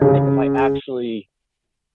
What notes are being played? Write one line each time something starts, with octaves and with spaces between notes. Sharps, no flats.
C#3